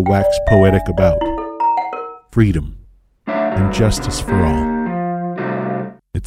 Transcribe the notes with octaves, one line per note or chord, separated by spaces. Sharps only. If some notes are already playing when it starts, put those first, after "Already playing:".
G5
D5
E5
D4
D5
E4
A4
A#5
F#5
A#4
A3 D4 C#5 E5
G2 F#3 A3
B2 D3
A#3 G4
F3
C3 G3 A3 F#4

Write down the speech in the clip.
wax poetic about freedom and justice for all. It